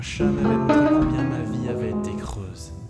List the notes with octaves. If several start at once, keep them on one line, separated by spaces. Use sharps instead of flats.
F3 G#3
G#3
C3 A3
C#4 D4
D#4
D#3
D#4
E2 C#4
F1
B2
G#3